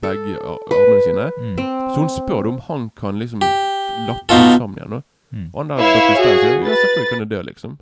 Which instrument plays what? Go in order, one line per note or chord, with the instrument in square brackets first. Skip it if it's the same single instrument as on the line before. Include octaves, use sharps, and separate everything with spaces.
[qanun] A4
B4
C4
[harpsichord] G4
B2 D#4 F4 A4
[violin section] E4 B4 C#5 E5 F5
F#4 G#4
B4 A6